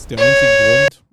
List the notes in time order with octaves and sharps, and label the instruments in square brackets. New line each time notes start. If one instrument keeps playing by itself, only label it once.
[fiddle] C#5